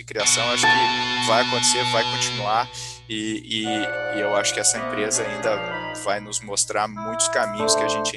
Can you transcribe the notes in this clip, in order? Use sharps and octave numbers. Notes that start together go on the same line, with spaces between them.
B2 F#4
A5
G#2 F3 D5 F#5
C3 A#3 B3
C#4 D4 G4 G#4
C#2 A#2 F3 G4 F5
D#4 B5
E4
A3 D4 C5